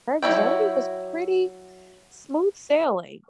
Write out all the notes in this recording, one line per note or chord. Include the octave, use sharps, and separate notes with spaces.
F#3 D#4 E4 G5